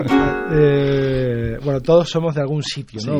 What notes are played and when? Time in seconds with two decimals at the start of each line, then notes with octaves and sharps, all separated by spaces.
0.08 A#3 C#4 F#4 G#4